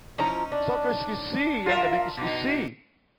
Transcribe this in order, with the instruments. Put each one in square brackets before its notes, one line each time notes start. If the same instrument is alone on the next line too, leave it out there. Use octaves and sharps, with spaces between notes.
[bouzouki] F3 E4 A#5 [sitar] C#4 D#4
[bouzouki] D4
[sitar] F4 A#4 E5
B2 D#4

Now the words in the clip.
Só que eu esqueci, ainda bem que esqueci.